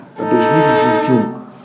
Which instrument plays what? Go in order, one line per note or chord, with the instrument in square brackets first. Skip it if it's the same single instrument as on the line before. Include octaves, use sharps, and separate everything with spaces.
[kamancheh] D#4 A4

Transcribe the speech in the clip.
a 2021